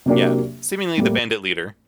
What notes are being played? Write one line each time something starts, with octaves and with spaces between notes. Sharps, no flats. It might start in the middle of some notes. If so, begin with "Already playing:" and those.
C3 F#3 A#3 D4 G4
A2 G3 A#3